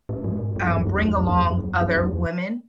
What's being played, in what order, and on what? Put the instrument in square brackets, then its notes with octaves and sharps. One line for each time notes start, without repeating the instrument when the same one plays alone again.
[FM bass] A2
G#2
G2
F#2
F2
F#2
F2
F2
F2
F#2
F2
F#2
F#2
F2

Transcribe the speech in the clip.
um, bring along other women.